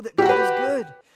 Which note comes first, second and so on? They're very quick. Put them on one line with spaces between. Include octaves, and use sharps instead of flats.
G4 F#4 F#5 B4